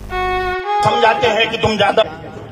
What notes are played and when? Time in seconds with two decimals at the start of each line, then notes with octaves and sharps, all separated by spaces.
0.10 F#4
0.66 G#4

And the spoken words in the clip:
समझाते हैं कि तुम ज्यादा